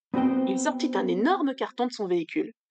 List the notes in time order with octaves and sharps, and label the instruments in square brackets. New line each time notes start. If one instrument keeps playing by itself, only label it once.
[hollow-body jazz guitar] B3 C4 F#4 C5 G5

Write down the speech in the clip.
Il sortit un énorme carton de son véhicule,